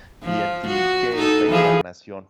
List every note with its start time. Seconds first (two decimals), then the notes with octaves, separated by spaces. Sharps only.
0.23 F3
0.67 F#4
1.15 D#4 A4
1.49 E3 F3 G#4